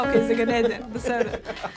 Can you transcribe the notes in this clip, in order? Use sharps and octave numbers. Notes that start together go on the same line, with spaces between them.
C#4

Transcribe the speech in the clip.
אוקיי, זה גן עדן, בסדר.